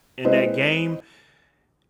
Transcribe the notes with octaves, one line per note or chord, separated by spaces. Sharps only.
G#3 C4 E4 B4 C5 D#5